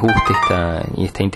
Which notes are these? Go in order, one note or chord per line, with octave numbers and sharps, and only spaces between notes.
G5
C6
D#6
A#5
D6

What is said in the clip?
guste esta, esta,